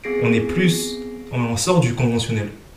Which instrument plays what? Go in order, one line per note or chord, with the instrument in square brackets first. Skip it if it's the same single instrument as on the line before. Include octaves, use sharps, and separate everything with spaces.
[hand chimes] B3 C4 G#4 A#6 C7 D7